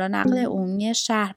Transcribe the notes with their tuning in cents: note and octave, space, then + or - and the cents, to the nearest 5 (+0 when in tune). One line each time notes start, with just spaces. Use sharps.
G3 +0 C4 -40 G#4 +0